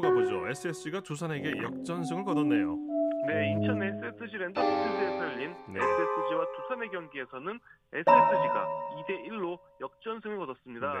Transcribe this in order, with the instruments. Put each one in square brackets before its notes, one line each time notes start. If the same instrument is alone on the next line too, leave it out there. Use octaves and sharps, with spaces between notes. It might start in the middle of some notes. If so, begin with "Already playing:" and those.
[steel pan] F#4
[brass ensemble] F#1
C4
F#5
D4
E5
G#2
[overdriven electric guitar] C4 A5 [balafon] D#4 F5 G5 [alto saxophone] G4 [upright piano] G#4 D5
[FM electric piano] G#4 C5 A5 B5 D6 D#6
[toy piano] C#5 E5 A#5 B5